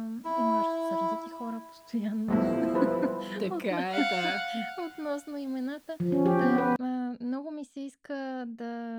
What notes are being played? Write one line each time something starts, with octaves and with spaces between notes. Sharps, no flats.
E4
F3 G3 A3 B3 E4
G3 B4 C5
F5 F#5
F3
C#4
G4
B3
B4